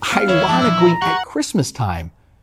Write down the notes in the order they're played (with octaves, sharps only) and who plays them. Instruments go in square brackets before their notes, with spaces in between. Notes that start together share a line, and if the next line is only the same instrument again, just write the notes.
[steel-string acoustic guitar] B3 [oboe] F5
[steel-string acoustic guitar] D#2 [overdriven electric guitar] E4 [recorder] C#5
[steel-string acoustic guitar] F3 G#3 D#4 [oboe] D4 [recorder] A5
[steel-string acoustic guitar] A#2 E3 F3 [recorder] E6
[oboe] A#5
[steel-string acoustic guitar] G4 B4 [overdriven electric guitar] F#5 [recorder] C#6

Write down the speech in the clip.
ironically at Christmas time.